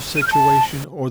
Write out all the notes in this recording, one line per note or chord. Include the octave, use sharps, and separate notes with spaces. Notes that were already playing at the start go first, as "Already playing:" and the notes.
D#7
F6
G6
A5